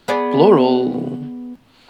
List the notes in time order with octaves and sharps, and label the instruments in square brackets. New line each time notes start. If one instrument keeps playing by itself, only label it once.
[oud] B3 G#4 D5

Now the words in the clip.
plural.